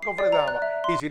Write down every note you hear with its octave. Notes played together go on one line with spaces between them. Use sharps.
C7
D5
A#5
F#6
E5
C6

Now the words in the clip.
que ofrendaban. Y si